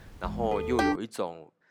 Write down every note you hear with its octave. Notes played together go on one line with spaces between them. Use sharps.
G#1 E2
D#2 A4
D4 G4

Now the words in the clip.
然后又有一种